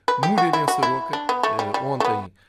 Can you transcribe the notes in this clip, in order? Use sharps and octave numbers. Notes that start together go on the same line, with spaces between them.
B4
G4
F#4
E4
F#4
E4
D4
B3
A3
G3
G3
A3
B3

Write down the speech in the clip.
Moreirense-Aroca, uh, ontem